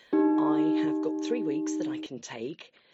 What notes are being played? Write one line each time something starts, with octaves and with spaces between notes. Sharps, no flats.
D#4 G4